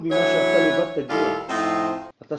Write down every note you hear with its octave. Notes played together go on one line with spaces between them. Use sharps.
D2 E3 F#3 C#5
D#2 A2 G3 F4 A4 D5
F2 A2 C4 D#4 F4 C5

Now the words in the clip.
ממה שאתה לבד תגיע. אתה